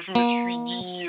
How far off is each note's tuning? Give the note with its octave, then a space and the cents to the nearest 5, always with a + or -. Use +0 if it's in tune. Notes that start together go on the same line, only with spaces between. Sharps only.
A#3 +35